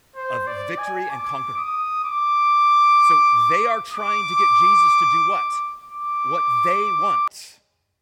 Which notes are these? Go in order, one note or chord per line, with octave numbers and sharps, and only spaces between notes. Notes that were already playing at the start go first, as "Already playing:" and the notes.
C5
D5
G#5
D6
D#6
D6
D6
D6